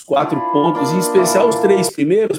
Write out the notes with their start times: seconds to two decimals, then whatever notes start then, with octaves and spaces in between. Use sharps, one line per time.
0.17 D4 E4 F4 B4
0.75 A#3 D4 D5 D#5
1.17 A#2 E3 F4 D6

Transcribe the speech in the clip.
quatro pontos, em especial os três primeiros,